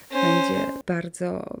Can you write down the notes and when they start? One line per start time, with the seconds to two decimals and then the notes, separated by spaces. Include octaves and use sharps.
0.11 C#4 C5